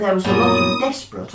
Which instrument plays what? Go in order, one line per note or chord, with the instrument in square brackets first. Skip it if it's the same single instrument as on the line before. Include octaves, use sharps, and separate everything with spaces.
[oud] F#2 A#2 [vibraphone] A#3 B3 E4 [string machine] D#6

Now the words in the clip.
there was a lot of desperate